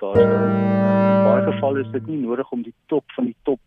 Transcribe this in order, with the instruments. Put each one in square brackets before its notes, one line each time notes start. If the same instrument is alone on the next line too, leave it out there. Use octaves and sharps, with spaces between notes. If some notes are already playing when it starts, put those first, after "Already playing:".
[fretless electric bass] A2 [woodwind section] G3 [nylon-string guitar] A#4 D#5